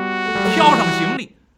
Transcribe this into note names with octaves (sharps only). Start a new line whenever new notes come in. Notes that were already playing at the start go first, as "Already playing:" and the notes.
Already playing: G3 B3 F#4
A3
G3
F#3 A3
A3
E3 G3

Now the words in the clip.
挑上行李，